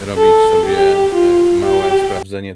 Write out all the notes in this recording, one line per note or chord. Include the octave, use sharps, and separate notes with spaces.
A4
G4
F4
G4